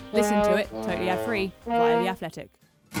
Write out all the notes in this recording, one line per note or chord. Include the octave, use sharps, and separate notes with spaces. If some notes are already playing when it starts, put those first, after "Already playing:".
G#3
A2
A#3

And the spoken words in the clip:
Listen to it totally ad free via The Athletic.